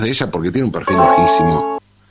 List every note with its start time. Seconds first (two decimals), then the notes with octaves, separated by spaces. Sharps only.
0.87 C#5
0.93 A3
0.98 C4
1.03 C#5
1.09 C#4